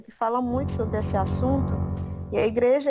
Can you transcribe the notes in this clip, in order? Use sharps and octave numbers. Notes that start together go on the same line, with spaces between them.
F#1 E2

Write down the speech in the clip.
que fala muito sobre esse assunto, e a igreja